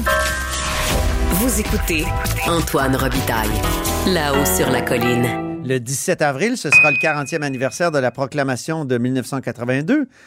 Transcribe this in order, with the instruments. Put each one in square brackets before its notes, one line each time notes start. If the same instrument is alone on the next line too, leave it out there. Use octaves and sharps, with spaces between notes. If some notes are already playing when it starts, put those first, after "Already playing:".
[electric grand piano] C#5 D#5 C6 E6 G6 A6
[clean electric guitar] E3 G#3 [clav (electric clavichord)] D#5
[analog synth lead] F#3 [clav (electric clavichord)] A3 [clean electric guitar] A#4 E5
[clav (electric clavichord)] A1 F2 [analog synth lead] E3
[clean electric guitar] G4 E5
[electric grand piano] D#7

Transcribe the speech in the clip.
Vous écoutez Antoine Robitaille, là-haut sur la colline. Le 17 avril, ce sera le 40e anniversaire de la proclamation de 1982,